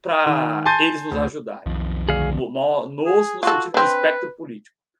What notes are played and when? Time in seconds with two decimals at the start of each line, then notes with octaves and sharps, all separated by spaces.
0.26 D#3
0.66 G#5 A5 C6 G6 A6 D#7
1.11 D2
1.66 B1 F2 D#3 F3
2.09 D2 G#4 F5
3.06 G#4
3.43 F4 F#4 A4
3.74 C4 D4 B4